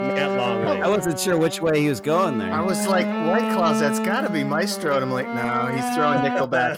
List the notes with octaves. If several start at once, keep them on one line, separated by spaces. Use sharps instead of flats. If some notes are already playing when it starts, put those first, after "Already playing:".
Already playing: G3
G3
F#3
G3
A3
G#3
A3
A3
G#3
G3
A#3
B3